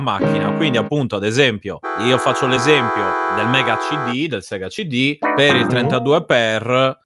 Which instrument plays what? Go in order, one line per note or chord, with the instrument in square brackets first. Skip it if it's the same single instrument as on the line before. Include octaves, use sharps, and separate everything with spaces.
[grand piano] D#3 G#3 C#4
[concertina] E4 F#4 G#4 A4 B4 G5
[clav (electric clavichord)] A3 D4 D#4 F#4 B4 D5
G2 A#2 D#3 F3 F#3 C4
A#3